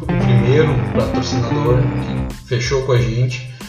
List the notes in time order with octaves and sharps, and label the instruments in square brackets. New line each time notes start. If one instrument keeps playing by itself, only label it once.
[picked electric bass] F3
G1 G3
G1
G1
G1
F2 A3
F2 C4
G1 C4
D3 D4
C2
C2
C2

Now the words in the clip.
O primeiro patrocinador que fechou com a gente